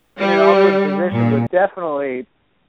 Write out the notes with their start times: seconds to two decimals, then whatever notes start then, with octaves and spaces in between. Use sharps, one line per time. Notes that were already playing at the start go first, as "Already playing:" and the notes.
0.20 G3
1.12 A#2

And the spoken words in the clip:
in an awkward position, but definitely